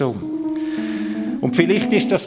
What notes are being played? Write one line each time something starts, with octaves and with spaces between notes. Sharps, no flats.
D#4
E4
D#4
A3
G#3
A3
B3
C#4
B3
A3
A3
B3
C#4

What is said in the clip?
um. Und vielleicht ist das